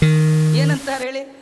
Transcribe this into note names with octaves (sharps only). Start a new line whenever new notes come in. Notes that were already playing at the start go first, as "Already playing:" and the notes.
D#3